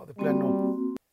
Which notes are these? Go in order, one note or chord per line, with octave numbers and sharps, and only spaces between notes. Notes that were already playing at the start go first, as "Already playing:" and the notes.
G3 A#3 C4 F#4